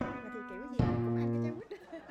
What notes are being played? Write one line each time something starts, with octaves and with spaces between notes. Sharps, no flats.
B3
A#2